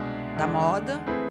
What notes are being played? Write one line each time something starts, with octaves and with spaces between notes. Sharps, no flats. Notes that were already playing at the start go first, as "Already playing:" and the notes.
Already playing: C2 B2 G#3 D4 G#4
E2 D3 G#3 D4
E3 A3 C4 G#4 B4